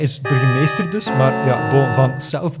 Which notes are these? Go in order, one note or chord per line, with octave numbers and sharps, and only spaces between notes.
G4 D5 D#5 G#5
F#3 A3 C#4 C5 A5
D#3